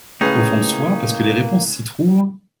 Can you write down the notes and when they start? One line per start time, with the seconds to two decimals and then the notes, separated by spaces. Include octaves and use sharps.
0.21 C#2 A2 A#3 C#4 D#4 G#4 B4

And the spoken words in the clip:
au fond de soi parce que les réponses s'y trouvent